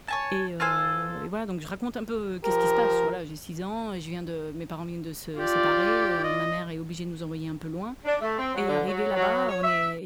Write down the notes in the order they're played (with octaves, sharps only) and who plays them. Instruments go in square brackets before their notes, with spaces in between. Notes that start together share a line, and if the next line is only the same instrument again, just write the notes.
[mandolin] C#5 G#5 A5
F4 A4 C5 G#5
[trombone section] F3 G4 A#4
[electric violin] F4 D5 [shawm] G4
[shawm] D#5
[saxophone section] D4
A3
C4
F#3
D3
F#3
F#3
C#5
E5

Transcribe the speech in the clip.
Euh, et, voilà, donc je raconte un peu qu'est-ce qui se passe. Voilà, j'ai 6 ans, je viens de, mes parents viennent de se séparer, ma mère est obligée de nous envoyer un peu loin. Et arrivé là-bas, on est,